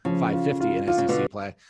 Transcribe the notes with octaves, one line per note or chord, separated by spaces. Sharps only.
C#3 F3
F4
F4
D3 F4
C#3
B2 D3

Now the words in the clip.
550 in SEC play.